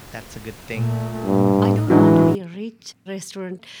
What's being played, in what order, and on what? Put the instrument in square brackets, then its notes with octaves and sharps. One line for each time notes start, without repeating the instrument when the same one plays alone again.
[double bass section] A#2 A3
[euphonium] G2
[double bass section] A2
[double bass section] A2 F#3 G#3 [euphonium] E3 [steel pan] D4 D#4 F#4